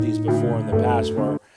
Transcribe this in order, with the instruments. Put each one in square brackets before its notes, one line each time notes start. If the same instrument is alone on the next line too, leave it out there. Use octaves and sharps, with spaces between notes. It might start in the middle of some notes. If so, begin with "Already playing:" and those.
Already playing: [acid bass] A2 [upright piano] D#4
[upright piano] D2
[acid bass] C3
A#2
A2
[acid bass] G2 [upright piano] A3
[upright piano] D3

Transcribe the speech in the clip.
these before in the past where